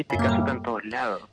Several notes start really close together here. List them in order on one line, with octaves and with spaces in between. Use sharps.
C#3 F#2 A#3 A2 G3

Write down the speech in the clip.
este caso está en todos lados.